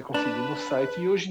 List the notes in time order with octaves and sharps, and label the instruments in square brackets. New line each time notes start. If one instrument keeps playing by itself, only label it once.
[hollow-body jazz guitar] D4 [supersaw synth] B4